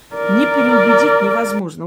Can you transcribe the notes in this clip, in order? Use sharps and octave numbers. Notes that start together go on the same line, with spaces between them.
A#4 D5